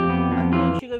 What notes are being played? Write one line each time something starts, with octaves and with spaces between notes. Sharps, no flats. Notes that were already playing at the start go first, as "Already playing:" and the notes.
Already playing: F2 G4
B3
F2
E3 F4